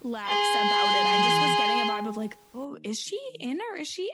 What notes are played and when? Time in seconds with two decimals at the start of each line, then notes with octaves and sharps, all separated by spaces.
0.25 G#4 C6